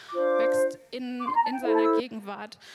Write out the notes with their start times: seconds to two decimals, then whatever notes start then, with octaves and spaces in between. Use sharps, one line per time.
0.10 D4 F4 C5 D6
1.19 D6
1.24 C6
1.34 A#5
1.43 A5
1.52 G5
1.62 E4 A4 C5 F5
1.72 A5
1.81 E6